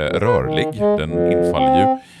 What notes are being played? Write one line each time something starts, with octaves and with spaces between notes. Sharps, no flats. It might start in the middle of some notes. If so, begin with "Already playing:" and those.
F2
B4
D#3
G#3
F2
C4